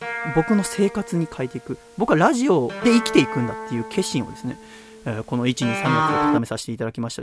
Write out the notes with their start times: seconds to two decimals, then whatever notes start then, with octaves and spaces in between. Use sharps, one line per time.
0.01 A#3
2.69 G3
2.82 A3
5.62 G3
5.85 D#3
6.08 D3